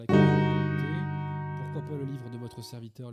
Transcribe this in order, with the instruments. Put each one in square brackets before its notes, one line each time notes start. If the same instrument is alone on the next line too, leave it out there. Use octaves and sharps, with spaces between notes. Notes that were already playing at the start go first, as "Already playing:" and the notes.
[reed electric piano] G2 D3 [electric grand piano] D#4 F#4